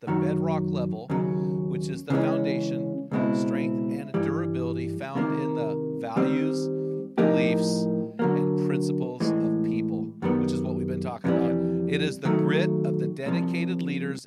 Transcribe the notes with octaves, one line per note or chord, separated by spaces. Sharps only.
F#2 D#3 F#3
D#2 C#3 F#3
C#3 E3 G#3 C#4
C#2 B2 G#3 C4 E4
G2 E3 G3
C2 C3 D#3 G3 A#3
D#3 G3 C4
A2 F3 A#3 D#4 G4
D3 F#3 A#3
A2 E3 G#3
F#2 D#3 G3 B3
F2 C3 E3 G3
D#3 F#3 A3
C2 C3 F3